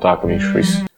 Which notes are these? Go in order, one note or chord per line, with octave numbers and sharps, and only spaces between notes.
G1 G3
F3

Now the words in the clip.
tā, ka viņš viss.